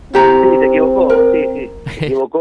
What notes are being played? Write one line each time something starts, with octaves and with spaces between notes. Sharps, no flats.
C4 E4 G4 A#5
A#4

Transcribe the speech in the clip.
Sí, se equivocó, sí, sí, se equivocó.